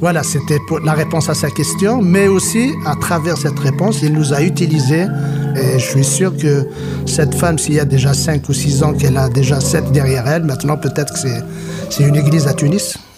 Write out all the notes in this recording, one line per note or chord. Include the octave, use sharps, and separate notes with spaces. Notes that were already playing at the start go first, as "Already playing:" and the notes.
Already playing: G2 E3 G#3
C6 D6
B5 C#6
G2 E3 G#3 C6 D6
B5 C#6
B5 C#6
G2 E3 G#3 B5 C#6
D6
B5 C#6
G2 E3 G#3 A#5 C6
B5 C#6
B5 C#6
C#3 E3 A3 C6 D6
B5 C#6
A#5 C6
G5 A5
C#3 E3 A3 F5 G5
G5 A5
C#3 E3 A3 F5 G5
F#5 G#5
C#5
C5 D5
C#3 E3 A3 A#4 C5
A#4
G4 A4
E2 C#3 F#3 B3 A4
G#4
G4
F#4 G#4
E2 C#3 F#3 B3
E2 C#3 F#3 B3
A4
G#4 A#4
A4 B4
E2 C#3 F#3 B3 A#4 C5
B4 C#5
C5 D5
D#5 F5
G#2 E3 G3
G#2 E3 G3
C5
C#5
D5
D#5
G#2 E3 G3 D5 E5
C#5 D#5
C5 D5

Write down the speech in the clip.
voilà, c'était la réponse à sa question, mais aussi à travers cette réponse, il nous a utilisé. Et je suis sûr que cette femme, s'il y a déjà 5 ou 6 ans qu'elle a déjà 7 derrière elle, maintenant peut-être que c'est c'est une église à Tunis.